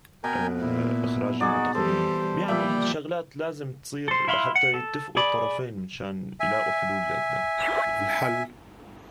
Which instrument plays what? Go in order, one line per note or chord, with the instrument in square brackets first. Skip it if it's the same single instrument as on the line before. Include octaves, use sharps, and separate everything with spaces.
[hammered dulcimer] B2 [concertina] A#4 G5 G#5
[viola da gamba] A#2 [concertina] E4
[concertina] D#4 F#4 [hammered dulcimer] G#4 D5
[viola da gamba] E3 G3 G4 [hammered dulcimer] A4 [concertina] C5
[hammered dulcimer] A#2 E5 B5 [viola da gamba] F3 G3 [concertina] D5 G5
[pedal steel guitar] A4 C5
E4 E5 F5 B5 C6
F#5
A4
G#4 D5 B5
[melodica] E5 G#5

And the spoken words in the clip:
أه إخراج المعتقلين. يعني شغلات لازم تصير لحتى يتفقوا الطرفين مشان يلاقوا حلول لقدام. الحل